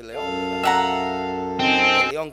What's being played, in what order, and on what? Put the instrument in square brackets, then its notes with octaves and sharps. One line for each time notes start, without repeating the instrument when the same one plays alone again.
[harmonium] F#2 A4 [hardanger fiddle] F5
[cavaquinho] E5 F#5 A#5
[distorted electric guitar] C4 [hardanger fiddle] D#4 G#5